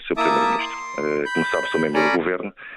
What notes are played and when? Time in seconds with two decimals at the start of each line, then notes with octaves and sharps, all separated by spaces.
0.17 A#3 E4 E5 A5 D6 D#6
0.60 C6
1.25 B5 G6
1.94 C#4 A4 D5 G#5 A#5 B5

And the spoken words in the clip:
seu Primeiro-Ministro. Como sabe, sou membro do Governo